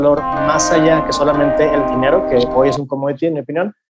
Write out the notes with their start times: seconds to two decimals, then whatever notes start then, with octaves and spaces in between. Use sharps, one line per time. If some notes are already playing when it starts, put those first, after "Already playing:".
0.17 F3 C4
0.32 F3 D4 D#4
0.55 F3 D#4
0.71 A#2 C4 D4
0.95 A#2
1.14 A#2
1.28 D4
1.34 C3 D#4
1.54 C3
1.73 C3
1.93 D#3
2.12 D#3
2.32 D#3
2.51 F3